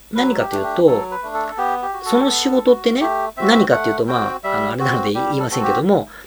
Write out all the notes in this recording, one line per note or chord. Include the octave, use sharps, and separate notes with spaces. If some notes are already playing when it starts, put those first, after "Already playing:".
F#3 B4
G4
A3 D4
G4
F#3 A4
B4
A3 D4
A4
A4
B3 G4
G4
F#4
A4
B3
F#4
A3 G4
C4 F#4 E5
A3 F#5
C4 F#4 G5
G3 E5
C4 F#4
G3 G4
A4
C4 F#4 A4
G4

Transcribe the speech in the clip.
何かというと、その仕事ってね、何かっていうと、まあ、あの、あれなので言いませんけども、